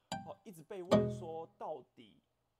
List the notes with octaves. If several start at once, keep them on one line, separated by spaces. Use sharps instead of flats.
G5
E2 B2 G#3 D#5